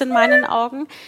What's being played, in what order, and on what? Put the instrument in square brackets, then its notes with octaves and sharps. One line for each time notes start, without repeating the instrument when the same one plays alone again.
[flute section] F5
E5
D5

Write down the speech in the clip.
in meinen Augen.